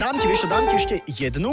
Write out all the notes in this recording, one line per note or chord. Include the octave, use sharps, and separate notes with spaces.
A#5
A4 A5
A#4 A#5
A4 A5
G4 G5